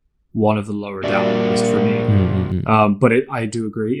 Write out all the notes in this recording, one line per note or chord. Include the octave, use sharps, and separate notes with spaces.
A#2 G3 A#3 D4 F4 F#4 D5 E5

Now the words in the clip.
one of the lower down on the list for me. Um, but it, I do agree.